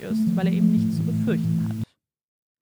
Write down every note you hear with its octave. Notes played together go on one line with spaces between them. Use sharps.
A3
F3
F3
A3
A2
E3
A3
E3
A2
A3